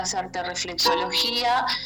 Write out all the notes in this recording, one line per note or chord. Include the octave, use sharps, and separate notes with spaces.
D4 F4 B4 A#5 B5 C#6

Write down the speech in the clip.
hacerte reflexología,